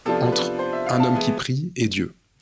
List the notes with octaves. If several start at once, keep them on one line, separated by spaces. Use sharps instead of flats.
C3 F3 B3 D4 F4 A4
B4
C5
E5
F5
A5
E3 G#3 B3 E4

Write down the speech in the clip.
entre un homme qui prie et Dieu.